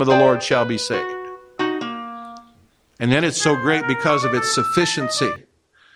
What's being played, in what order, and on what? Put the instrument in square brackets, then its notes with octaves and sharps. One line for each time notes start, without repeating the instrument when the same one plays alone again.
[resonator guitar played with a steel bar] G#4 C5 D5 G5
B4
F#4
D#4 F#4
A#3
[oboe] G#4
C5
F#5
A#4
A#4
C#6
D5
A4
E6
A5
D#5
D5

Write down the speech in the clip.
of the Lord shall be saved. And then it's so great because of its sufficiency.